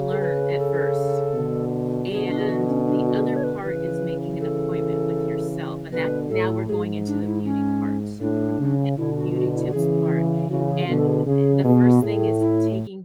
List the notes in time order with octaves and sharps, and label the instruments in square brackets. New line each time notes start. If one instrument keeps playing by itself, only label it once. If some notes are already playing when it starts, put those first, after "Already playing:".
Already playing: [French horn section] C#3
[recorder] A4
B4
G#4
A4
[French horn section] B2 D3
[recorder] F#4
[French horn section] B2 D3 [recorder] G#4
[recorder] D4
G#4
F#4
C#4
D4
F#4
G#4
F#4
C#5
B4
[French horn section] C#3 E3 [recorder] B4
[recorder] A4
[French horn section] B2 D3 [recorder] B4
[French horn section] A2 [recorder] A4
[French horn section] G#2 [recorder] G#4
[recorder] D4
E4
C#4
[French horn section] A2 [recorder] D4
[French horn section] C#3
[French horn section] B2 D3 [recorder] E4
[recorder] F#4
F#4
E4
F#4
[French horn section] C#3 E3 [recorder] G#4
[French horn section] C#3 E3 [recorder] F#4
[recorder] G#4
[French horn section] B2 D3 [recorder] F#4
[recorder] A4
G#4
[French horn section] C#3 [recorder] G#4
[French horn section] B2 [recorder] G#4
[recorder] F#4
[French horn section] A2 [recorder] G#4
[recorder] E4